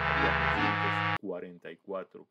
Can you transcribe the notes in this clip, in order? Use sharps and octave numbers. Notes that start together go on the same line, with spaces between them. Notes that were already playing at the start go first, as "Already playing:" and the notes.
Already playing: D2 C#3 E3
C#4 E4
G#2 E3 B3 D4